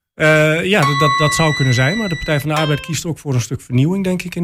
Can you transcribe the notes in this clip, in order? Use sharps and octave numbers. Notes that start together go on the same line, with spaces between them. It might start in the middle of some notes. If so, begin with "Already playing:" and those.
C#6 B6
C5